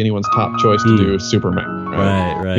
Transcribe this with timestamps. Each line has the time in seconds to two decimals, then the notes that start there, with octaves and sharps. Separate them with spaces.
0.24 D#6
0.32 A#2 C#6
0.54 D#6
0.77 F#6
1.53 F#6
1.64 F#2 C#3 E3 E6
1.86 C#6
1.97 C#6
2.08 B5
2.20 G#5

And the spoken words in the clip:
anyone's top choice to Hmm. do Superman, right? Right. Right.